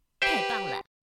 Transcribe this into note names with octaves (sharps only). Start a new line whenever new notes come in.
G4 B4 C5 E5 G5